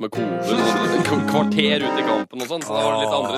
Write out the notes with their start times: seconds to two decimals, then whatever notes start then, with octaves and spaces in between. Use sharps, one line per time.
0.13 A#2 F3 G3
0.56 G#3 B3 F4
1.03 G#2 G#3 C#4
1.60 F2 F3
1.80 D3 G3 C4 D#4